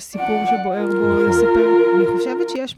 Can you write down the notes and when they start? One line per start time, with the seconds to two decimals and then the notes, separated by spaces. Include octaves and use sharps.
0.15 D5 F#5
0.76 F4 A#4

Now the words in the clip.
סיפור שבוער בו נכון. לספר. אני חושבת שיש